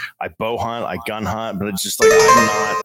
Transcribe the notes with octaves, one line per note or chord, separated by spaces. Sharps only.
A4
D#5
A#4
C5
D#5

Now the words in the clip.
I bow hunt, I gun hunt, but it's just like I'm not.